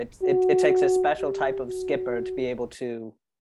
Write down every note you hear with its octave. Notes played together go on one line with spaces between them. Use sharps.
F#4
G4
F#4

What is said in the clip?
It, it it takes a special type of skipper to be able to